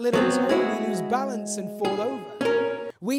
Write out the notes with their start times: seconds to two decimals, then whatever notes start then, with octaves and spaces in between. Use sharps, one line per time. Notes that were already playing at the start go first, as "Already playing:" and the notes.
0.13 F#3 B3 C4
0.49 G#3 E4 F#4
1.85 G#4
2.41 C#4 A#4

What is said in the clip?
little toe, we lose balance and fall over. We